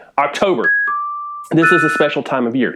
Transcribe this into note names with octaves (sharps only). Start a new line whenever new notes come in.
G#6
D6
E6 F#6 A6 D#7